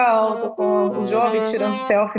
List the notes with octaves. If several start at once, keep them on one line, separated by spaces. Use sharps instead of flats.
A#3
F#4
B2
A3
C4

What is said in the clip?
alta, com os jovens tirando selfie